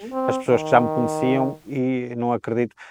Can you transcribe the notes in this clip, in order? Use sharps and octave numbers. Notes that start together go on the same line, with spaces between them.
C4
D#3